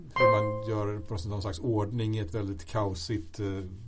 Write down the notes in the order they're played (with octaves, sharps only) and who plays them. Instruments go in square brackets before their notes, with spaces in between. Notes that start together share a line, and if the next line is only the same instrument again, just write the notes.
[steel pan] C5 C6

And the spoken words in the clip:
hur man gör på någon slags ordning i ett väldigt kaosigt eh,